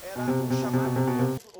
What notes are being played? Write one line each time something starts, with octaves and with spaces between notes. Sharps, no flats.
B2
C3
B2
C3
B2
C3
B2
C3
B2
C3